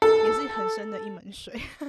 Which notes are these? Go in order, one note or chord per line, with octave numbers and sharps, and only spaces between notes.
A4